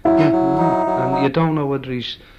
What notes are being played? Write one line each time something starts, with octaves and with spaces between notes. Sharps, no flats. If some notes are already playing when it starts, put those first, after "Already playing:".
F#3 E4
F#3
D#4
F#3
D#4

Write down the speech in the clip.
Yeah, you know, and you don't know whether he's